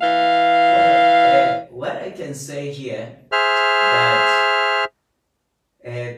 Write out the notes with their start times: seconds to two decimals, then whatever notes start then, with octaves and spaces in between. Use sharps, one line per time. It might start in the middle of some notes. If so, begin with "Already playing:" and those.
0.02 E3 F5
3.32 G#4 C5 E5 F6